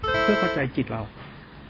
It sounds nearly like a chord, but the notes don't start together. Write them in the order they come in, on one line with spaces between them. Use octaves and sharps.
A4 C5 E4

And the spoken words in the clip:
เพื่อเข้าใจจิตเรา